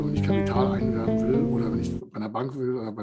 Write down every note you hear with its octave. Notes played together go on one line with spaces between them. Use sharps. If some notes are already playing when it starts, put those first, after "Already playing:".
Already playing: D3
G2
G3
A1 G3
A3
A1
A3
C3 A#3
F2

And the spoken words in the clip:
Und wenn ich Kapital einwerben will oder wenn ich bei einer Bank will oder bei